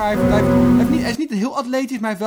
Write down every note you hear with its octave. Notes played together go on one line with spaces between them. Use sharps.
F1 B1 C3 F3 F#3 B3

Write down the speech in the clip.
Hij, heeft, hij, heeft, hij, heeft niet, hij is niet heel atletisch, maar hij heeft